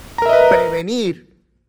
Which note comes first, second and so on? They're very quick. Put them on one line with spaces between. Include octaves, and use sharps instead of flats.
A#5 A#4 E5 D#5 B4